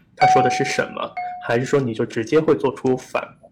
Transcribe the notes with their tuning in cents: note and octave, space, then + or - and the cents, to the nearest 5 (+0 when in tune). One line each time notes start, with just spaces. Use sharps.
F#5 +15
F#5 -45